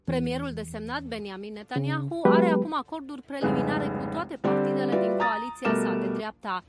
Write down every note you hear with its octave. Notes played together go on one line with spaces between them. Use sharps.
E2
C#3
F#3 G#3 B3 G4 B4
F1 C2 G#2 C#3 G#4 B4
D3 G3 C4 D4 G4 D5
G3 F4 F#4 B4 D5 E5
A#5 D#6 A6
B2 G3 A3 A#4 D6 E7